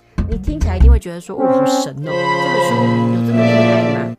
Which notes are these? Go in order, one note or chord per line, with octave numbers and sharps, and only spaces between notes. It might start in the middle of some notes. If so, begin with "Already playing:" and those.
F2
F#3
D#3
E2
C2
C4 C#4
C#3 F3 C5 B5
A#2
A2 C#3 F3 D5 E5